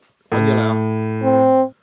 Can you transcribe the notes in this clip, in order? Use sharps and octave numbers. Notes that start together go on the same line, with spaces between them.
A2
C4